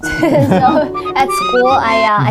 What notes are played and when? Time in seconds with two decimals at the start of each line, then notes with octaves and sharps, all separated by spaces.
0.03 D#3 F#6
0.18 D#3
0.33 D4
0.49 F#2
0.63 D3 D#6
0.80 F#4
0.95 F#4 D6
1.05 D#6
1.10 F#4
1.15 C6
1.25 G4 D6
1.40 F#3 D#6
1.56 G4 F#6
1.64 D6
1.70 F#2 D#6
1.86 C4 C6